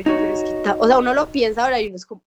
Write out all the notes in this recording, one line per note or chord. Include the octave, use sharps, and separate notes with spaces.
D#4 F#4 C#5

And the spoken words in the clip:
Y yo, pero es que, o sea, uno lo piensa ahora y uno es como,